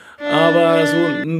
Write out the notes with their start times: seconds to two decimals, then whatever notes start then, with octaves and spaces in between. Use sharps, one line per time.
0.21 D4
0.67 D4